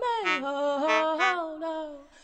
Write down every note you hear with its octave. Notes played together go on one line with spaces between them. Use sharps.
F#3
A3
B3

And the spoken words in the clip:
may hold? Oh,